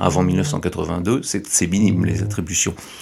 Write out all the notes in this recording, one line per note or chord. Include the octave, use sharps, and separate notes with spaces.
D3
G#2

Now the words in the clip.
Avant 1982, c'est minime les attributions.